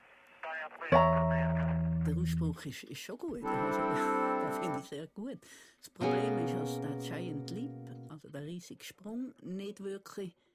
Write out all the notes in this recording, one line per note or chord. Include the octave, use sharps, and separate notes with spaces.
E2 C#5 E5 A#5
G3 C4 D4 E4 A4
B2 A#3 B3 C#4 G#4